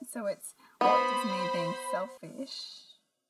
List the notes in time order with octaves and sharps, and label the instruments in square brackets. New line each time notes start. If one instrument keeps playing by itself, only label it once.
[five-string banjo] B3 [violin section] C5 B5